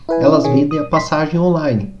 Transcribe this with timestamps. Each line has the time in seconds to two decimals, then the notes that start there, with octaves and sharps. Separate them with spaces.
0.09 E4 B4 G#5
0.26 C#4 E4
0.44 D#3 C#4 G#4 C#5
0.71 D#6
0.94 C6 B6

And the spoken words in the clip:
elas vendem a passagem online.